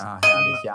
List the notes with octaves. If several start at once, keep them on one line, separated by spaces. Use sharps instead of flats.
D#5